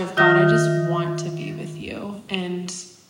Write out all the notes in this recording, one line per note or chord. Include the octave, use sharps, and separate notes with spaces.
D#3 F4 E5 D#6 F6 A#6